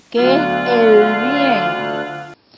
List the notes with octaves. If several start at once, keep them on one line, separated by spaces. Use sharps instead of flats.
D2 D3 F#3 B3 F4 F#4 F5 F#6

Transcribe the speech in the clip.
¿Qué es el bien?